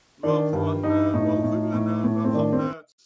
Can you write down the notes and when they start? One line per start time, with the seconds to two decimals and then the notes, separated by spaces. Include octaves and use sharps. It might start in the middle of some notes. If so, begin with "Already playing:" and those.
0.23 D#3 D4
0.53 G2
0.83 G2 D#4
1.14 A2 D#4
1.44 A2
1.74 A2
2.04 A2
2.25 C4
2.33 D#3 D4
2.52 C4